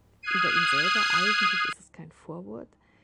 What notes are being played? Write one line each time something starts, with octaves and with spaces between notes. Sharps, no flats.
D#6 F6 F#6 G#6 C7 D#7